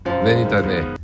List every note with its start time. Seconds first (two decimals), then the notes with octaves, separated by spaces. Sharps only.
0.05 F#2 F3
0.26 G#3
0.45 D#3
0.66 B3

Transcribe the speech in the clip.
Δεν ήταν